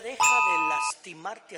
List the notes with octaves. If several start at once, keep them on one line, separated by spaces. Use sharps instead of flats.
A5 B5 D#6 D#7 E7